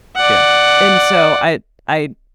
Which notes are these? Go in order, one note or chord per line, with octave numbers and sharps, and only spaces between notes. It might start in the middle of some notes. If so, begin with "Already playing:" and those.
D5 F#5